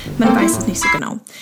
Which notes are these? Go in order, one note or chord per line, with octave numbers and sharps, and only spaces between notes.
G1
A#3 C4 A4 C5
E4 C5
A2
B5 D6 E6 G#6 C7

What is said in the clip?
man weiß es nicht so genau.